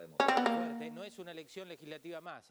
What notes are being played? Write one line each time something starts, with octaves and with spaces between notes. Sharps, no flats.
C#4
C4
B3
A#3